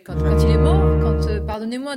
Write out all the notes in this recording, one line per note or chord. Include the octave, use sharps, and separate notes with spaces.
D2 D#3